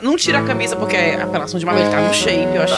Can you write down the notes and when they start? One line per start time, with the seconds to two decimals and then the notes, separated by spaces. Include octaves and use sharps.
0.25 A2 E3
0.49 F#3
0.74 G#2
1.70 G#2 G#3
1.95 G#3
2.19 E2 F#3